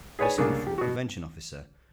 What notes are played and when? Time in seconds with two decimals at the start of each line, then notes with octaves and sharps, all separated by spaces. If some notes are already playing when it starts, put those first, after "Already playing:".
0.19 G#4 B4 C#5 D5 G#5
0.38 C2 C#3 A#3 D4 G#4
0.66 G4
0.78 B2 F#4